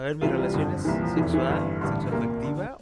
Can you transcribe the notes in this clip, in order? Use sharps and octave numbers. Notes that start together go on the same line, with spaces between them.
C2 C3 E3 F4
G3
G1 F2 D3 F3
C2 A#2 E3
F3
F1 E2 E3
E3
G1 G2 D3
A1 G2 D3
C2 A#2 A#3
D3